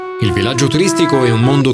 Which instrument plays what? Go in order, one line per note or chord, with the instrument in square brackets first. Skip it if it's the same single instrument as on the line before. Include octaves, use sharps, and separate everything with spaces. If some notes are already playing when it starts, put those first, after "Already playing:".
Already playing: [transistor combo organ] F#4
[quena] F4
F4
E4
E4
[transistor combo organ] G4
[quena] E4 [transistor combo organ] F#4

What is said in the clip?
Il villaggio turistico è un mondo